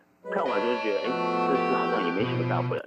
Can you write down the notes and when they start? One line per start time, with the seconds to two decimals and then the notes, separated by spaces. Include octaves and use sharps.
0.25 F#3 G#3 B4
0.46 C#5 D#5 A5
1.03 F3 A3 B3 F#4
1.54 G4
2.20 B2 F3